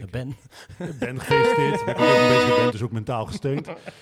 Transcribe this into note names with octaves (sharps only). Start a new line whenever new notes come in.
A#4
B3 D#4 D#5